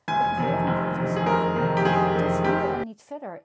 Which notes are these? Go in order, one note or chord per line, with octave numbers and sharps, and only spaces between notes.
F1 G#5
F2 C3 D#3
F1
F2 C3 D#3
G#4
F1 A#4
F2 C3 D#3
G4
F1 G#4
F2 C3 D#3
F1 G4